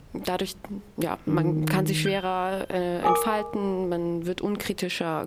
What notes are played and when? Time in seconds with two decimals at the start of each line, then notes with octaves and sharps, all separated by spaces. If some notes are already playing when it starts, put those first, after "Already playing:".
1.28 D#3
2.06 G6
3.03 A#4 G#5 D6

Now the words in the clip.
dadurch, ja, man kann sich schwerer äh, entfalten, man wird unkritischer.